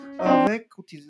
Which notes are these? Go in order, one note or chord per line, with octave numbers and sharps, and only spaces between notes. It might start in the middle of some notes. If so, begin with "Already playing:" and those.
Already playing: C#4
D#4
C4 D4